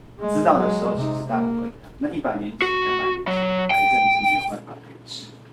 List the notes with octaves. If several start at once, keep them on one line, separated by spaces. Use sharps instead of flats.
G#3
F#3 G#3
C3 D#4
A#3
F#4
F#3
G5